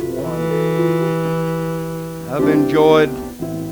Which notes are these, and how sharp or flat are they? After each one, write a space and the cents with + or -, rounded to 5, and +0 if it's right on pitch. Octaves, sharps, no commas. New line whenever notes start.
E3 -10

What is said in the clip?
1. I've enjoyed